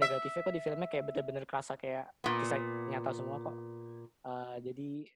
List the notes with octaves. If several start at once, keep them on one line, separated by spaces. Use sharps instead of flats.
E5
A#2 B3